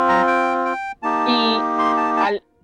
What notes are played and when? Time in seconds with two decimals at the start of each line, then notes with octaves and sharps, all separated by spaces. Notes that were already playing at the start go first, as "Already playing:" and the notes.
Already playing: C4 F4
0.09 A#5
0.27 G5
0.65 G5
1.03 A#3 D#4 G4 A5
1.79 C6
1.97 A5
2.17 A5